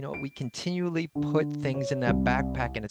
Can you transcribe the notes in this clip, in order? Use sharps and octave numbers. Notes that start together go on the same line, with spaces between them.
D7
D3
C#5
C2